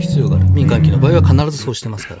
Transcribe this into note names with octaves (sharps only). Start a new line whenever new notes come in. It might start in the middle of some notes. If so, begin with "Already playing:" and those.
Already playing: E3 F#3
D3
F#2
D3
E3
F2 D#3 F3
D3
C3
D#3
F#2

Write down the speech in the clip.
必要がある、民間機の場合は必ずそうしてますから。